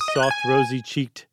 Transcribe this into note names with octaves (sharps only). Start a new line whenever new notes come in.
D#6
D#5
F#6
G#6
G#5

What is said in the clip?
soft, rosy cheeked,